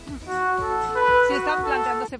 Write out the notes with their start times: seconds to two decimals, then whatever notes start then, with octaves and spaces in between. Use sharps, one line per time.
0.28 F#4
0.62 A4
0.95 B4
1.30 F#4
1.64 A4